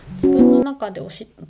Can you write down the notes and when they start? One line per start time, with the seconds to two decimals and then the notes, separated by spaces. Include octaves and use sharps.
0.07 C#3 F#3
0.23 C#4 F#4
0.39 B3 E4